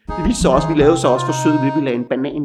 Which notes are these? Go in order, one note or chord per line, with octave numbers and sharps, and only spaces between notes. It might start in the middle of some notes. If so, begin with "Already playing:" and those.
A#3 D#4 G#4
A#3
F3
F4
D#3 D#4 G#4
C3 C4
D#4
F4
D#4